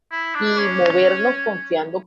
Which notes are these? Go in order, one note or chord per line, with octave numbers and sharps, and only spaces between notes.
E4
D4
C#4